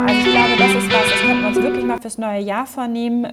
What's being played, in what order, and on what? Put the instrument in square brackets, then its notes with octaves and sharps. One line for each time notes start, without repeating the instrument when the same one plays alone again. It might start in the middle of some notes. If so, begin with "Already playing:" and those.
Already playing: [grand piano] B3
[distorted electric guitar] F#4
[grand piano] F#4 [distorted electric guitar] A4
[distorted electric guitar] G4
A4
[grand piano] G3 [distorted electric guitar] C4
[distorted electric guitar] A3 [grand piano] B4
[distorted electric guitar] A3
[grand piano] B3
F#4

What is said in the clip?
Also ich glaube, ja. das ist was, das könnten wir uns wirklich mal fürs neue Jahr vornehmen.